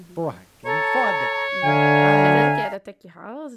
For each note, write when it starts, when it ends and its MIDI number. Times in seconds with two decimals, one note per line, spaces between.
0.65 1.44 69
0.65 2.51 73
0.65 1.44 81
0.65 1.44 82
1.64 2.60 50
1.64 2.72 76
1.64 2.72 77
1.64 2.68 80
1.64 2.72 82